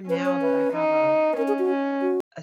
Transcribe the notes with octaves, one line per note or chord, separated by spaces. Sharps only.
C#4 B4
C#5
B4
D#4
B4
C#4 A#4
G#4
F#4
C#4
F#4